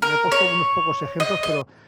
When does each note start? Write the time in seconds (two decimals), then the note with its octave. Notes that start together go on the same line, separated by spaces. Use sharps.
0.02 A#4
0.32 C#5
1.20 D#5
1.43 D#5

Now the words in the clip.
he puesto unos pocos ejemplos, pero